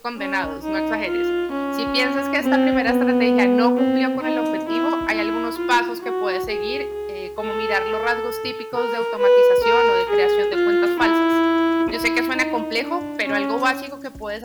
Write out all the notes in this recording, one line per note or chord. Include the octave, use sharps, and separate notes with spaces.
C#4
D#4
F4
C#4
C4
B3
C4
D#4
E4
E4
F4
F#4
G#4
G#4
A4
A#4
B4
A#4
G#4
F4
E4
E4
D#4
D4
C#4